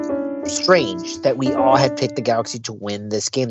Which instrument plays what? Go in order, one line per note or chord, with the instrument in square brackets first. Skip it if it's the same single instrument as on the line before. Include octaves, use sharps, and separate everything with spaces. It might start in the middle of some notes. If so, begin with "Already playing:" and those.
Already playing: [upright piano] D4 E4
C#4
D4
E4
D4
C#4
D4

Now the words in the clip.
strange that we all had picked the Galaxy to win this game.